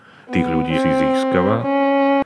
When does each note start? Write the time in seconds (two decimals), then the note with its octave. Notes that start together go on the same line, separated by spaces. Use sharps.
0.29 B3
0.73 C4
1.62 C#4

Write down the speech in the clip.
tých ľudí si získava.